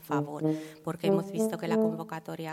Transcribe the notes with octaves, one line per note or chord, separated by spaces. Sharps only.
D3
D#3
G3
A3
A3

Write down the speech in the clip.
favor, porque hemos visto que la convocatoria